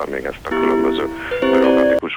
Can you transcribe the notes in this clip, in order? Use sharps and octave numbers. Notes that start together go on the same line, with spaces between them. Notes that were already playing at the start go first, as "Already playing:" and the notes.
B3 E4 G4
B4
C4 E4 G4 C5
D5